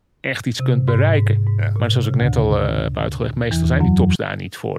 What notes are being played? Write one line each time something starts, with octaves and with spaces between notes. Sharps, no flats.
C3
G#2
G#2
G#2
A#2
C3
C#3
D2 D3
E2 E3
F#2 F#3